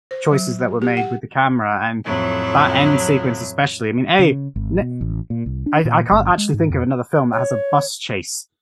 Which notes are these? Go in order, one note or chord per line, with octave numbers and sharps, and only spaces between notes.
C5
F#3
G4
F#5
F2 A2 F3 F#3 E4
C#3
G#1
B2
A1
A#2
C2
D4
A#2
G1
G#3
G#2
F2
C#5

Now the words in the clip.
choices that were made with the camera and that end sequence especially. I mean, a I I can't actually think of another film that has a bus chase.